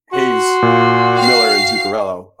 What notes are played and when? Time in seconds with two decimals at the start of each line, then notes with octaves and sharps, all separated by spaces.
0.13 F#4 C6
0.63 A#2 F5
1.18 F5 G5 C7